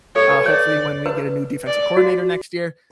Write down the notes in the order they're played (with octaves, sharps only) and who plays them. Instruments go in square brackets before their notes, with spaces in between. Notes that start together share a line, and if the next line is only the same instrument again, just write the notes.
[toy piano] A4 [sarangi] C#5
[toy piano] B4
[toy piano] C#5 [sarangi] D5
[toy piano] B4
[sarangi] D5
[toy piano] F#4